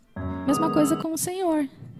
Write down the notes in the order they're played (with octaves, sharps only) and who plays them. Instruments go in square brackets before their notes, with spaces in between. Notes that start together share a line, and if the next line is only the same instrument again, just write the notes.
[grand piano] F#2 [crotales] G#6
[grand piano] D#3 G#3 B3 [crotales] D#6
[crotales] E6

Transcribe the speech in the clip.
Mesma coisa com o Senhor.